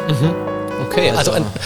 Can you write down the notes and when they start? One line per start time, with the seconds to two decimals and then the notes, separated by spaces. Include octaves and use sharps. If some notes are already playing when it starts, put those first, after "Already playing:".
Already playing: G#1 G#2 D#3 F#3 B4 C#5
0.23 G#1 G#2 D#3 F#3 B4
0.47 C#5
0.71 B4
0.93 G#4